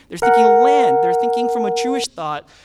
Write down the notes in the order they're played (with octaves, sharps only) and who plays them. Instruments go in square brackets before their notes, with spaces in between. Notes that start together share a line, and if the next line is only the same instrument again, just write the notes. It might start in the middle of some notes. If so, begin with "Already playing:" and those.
[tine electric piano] A#4 F#5